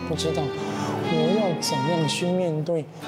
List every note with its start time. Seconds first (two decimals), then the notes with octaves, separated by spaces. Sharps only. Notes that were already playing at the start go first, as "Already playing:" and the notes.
Already playing: F2 C3 F3
0.16 G4
0.46 G2 D#3 G#3
1.04 C3 D#3 G3 A#3 G#4
1.63 C3 D#3 G#3 A#4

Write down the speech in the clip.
不知道，我要怎么样去面对